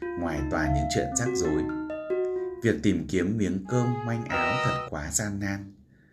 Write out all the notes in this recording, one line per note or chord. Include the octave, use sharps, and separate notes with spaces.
F4
D#4
E5
F5
C4
F#4
D#4
F6
D#5
F#4
F4
G#4
F#4 A#4 B4 D#5 G5 E6